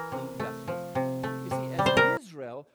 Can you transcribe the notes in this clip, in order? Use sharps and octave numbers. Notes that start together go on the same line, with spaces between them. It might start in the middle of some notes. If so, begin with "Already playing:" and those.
Already playing: E3 A#4
C3
A3
F3
C3
A3
C3
G3
C5
A#4